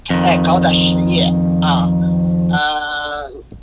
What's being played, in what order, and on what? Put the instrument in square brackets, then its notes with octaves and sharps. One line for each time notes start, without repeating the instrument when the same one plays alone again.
[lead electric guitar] F2 D#3